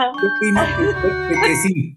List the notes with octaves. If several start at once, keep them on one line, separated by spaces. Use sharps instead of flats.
D4 G#5 C#6 G6
C#2 F#2 C3 E4 D5 E5 B5
D#2 D3 F#4
F5 A#5 C7 C#7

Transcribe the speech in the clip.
yo opino que, sí.